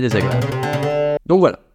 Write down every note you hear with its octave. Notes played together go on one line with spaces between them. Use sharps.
C#3
C3
B2
C#3
C3
D3
C#3
D3